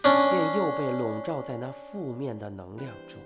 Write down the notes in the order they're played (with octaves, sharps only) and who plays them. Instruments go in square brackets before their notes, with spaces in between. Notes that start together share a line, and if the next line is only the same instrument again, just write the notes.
[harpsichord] C#4 D4